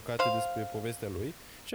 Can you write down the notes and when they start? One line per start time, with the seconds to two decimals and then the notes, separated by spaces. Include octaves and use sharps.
0.19 C5 F5